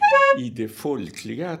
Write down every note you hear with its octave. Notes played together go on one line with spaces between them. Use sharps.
G#5
A5
C#5